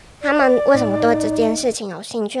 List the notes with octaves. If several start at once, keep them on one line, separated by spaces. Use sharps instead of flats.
D5
A2 D#4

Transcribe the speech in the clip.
他们为什么对这件事情有兴趣？